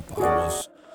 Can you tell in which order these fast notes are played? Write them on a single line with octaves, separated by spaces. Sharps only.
G#4 F#4 D5 A#4